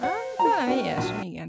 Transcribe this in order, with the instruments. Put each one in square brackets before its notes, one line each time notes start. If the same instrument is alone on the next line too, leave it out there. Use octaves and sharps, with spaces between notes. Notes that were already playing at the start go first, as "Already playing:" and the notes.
[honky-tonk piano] C5 [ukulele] F#5
[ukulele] A#5
[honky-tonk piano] B3 D4 F#4 [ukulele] A#4 G5
[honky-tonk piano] A#1 F#3